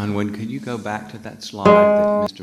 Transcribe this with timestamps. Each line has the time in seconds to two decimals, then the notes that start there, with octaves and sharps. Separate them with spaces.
1.65 G#3